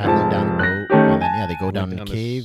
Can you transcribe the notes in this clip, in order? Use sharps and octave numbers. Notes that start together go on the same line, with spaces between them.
F1 G#2 F3 A5
F#6 A#6
D#3 A3 C#4 G4
G#5 A5